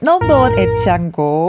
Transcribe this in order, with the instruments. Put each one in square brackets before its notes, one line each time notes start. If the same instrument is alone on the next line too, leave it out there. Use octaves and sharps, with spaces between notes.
[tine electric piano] A#1 F#2 A2 [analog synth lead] A#4